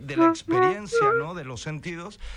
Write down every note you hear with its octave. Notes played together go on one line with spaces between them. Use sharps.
E4
E4
F#4
A#4
G#4
A#4